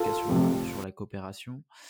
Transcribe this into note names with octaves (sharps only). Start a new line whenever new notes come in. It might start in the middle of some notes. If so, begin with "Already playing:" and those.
Already playing: F4 A4
F1 F2 C3